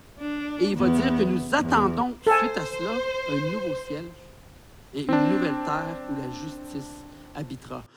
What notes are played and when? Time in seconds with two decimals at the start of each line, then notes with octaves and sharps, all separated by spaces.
0.21 D4
0.77 E2 B3
1.60 E2
2.27 A4 C5 G#5
5.09 C4 D4